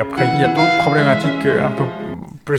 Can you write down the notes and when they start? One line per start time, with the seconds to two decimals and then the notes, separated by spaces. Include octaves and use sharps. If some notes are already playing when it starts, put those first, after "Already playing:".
Already playing: C#3
0.17 E3 F#5
0.44 E3
0.58 F5
0.70 E3
0.97 G#3 E5
1.24 C#4
1.50 G#3
1.78 F3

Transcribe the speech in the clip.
après il y a d'autres problématiques un peu plus